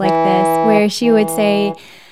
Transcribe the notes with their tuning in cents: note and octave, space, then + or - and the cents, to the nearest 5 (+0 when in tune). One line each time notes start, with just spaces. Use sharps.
E3 -10
E3 -15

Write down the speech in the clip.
like this, where she would say,